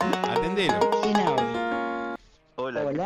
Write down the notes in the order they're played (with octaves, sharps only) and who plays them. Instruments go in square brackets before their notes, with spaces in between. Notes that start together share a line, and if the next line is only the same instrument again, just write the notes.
[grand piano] F#3 [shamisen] F4
[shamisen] F#4
G#4
A#4
[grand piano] G#3 [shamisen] G#4
[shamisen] A#4
A#4
F#4
G#4
A#4
[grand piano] A#3 [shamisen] G#4
[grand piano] F4
C#4